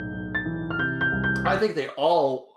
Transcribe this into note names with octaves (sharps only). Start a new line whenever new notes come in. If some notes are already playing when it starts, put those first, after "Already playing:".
Already playing: B1 A2 G6
B1
A6
E3
F6
C3 G6
G6
C2
G6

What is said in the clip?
I think they all.